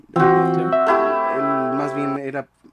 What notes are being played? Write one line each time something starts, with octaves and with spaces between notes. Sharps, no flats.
E3 C4 F4 F#4
E5
A3 E4 G4